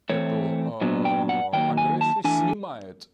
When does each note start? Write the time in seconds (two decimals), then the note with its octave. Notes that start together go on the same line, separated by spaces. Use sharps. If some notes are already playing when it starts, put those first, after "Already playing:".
0.09 E3 A3 C4 C#5
0.81 A#2 F#3 B3 D4
1.05 G5
1.29 F#5
1.53 D#3 F#3 A#3 G5
1.77 G#5
2.01 A5
2.24 E3 A3 D4 G#5